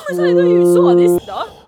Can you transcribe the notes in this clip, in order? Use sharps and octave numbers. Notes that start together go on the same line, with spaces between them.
F3